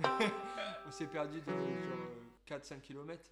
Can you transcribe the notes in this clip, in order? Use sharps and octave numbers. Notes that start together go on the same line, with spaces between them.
C4 G4 G5 E6
E3 F#3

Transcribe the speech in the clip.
on s'est perdu de genre euh, 4-5 km.